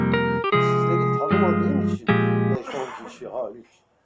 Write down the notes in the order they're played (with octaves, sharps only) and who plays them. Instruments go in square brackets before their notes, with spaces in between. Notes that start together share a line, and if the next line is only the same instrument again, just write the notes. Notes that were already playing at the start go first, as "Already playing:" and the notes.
Already playing: [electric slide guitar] F2 C3 G3 A#3
A#4
G4
C3 F3 G#3 G#4
G2 F3 G#3
A#2 F3 G#3 G4